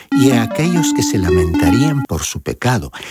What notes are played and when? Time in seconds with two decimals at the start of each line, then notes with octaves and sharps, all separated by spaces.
0.12 C#4
0.31 A#3
0.51 G3
0.64 A#3
0.76 D4
1.28 F#4
1.54 D4
1.66 C#4